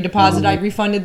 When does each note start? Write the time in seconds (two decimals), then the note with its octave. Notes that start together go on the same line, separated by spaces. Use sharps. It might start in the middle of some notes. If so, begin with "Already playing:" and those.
0.17 G2 D#3 D#4
0.28 F4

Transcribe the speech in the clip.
deposit I refunded